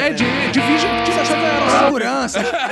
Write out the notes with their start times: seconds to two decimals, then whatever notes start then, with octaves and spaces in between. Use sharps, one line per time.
0.21 A2 F3
0.58 A2 E3 A#3
1.67 B3 C#4 G4 D#5 E5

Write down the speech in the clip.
É, né, de, mano? de, de Você achou que eu era segurança?